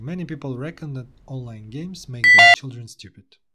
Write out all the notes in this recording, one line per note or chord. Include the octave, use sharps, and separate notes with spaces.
B6
F5 B6